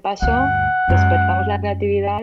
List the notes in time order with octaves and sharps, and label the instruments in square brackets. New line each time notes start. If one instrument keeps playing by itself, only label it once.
[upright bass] D2 G2 [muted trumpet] F#5
[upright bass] F#2 G#3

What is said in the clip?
paso despertamos la creatividad